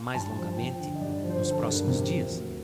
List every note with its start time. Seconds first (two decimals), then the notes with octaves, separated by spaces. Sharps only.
0.15 G2 A5
0.36 F3
0.57 F3 G5
0.80 D3
0.95 D#5
1.01 G2 D5
1.22 F3
1.30 C5
1.44 D3
1.51 A4
1.59 A#4
1.66 G2
1.87 C3
2.09 F3
2.30 D2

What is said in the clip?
mais longamente nos próximos dias,